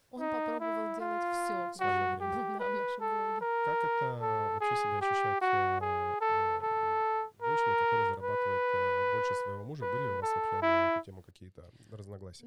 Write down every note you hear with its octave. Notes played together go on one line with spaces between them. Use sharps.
D#4
E4
F4
F#4
G4
B4
A4
A#4
A4
G#4
G4
F#4
G#4
A4
A4
A#4
B4
B4
A4
E4